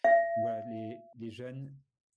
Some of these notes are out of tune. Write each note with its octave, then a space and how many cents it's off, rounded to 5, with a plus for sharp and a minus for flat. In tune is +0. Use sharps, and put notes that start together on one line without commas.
E5 +40